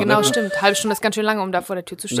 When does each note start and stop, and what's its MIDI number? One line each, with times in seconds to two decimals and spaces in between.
0.15 0.30 68
0.30 0.49 74
0.49 0.59 74
0.63 0.82 74
0.87 0.94 81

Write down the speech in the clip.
genau, stimmt. Halbe Stunde ist ganz schön lange, um da vor der Tür zu stehen.